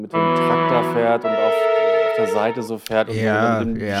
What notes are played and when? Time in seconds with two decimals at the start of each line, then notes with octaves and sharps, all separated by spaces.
0.14 E3 F#3 B3
1.24 A4 A#4 E5